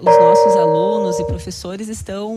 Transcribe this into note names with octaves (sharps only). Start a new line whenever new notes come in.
A#4 C#5 D5 A#5